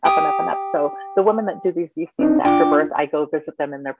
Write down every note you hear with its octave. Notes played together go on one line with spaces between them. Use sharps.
G4 D#6
C4 D4 D#4
D4 F4 G5 D6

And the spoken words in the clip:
up and up and up. So the women that do these steams after birth, I go visit them in their